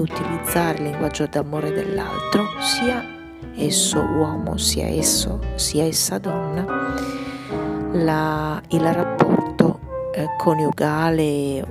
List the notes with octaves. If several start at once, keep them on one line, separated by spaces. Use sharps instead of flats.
E3 F#3 A3 D4
C4 A4
B4 D5 E5
G4
D4
G3
D#5 C#6
C#4 G5
F#3 G3 A#3
G2 D#4 G#5 B5 F6 A6
D#2 A3
G#3 C4 D#4 F4 C#5
A#1 C#5
G3 E5
C4 C#4 B4 F#5 C#6 D#6
C#2 D#3 G#3
A2 C4 C#4
D#3 A#3 F4 A#4
C5
A5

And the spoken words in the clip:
utilizzare il linguaggio d'amore dell'altro, sia esso uomo, sia esso, sia essa donna, la, il rapporto eh, coniugale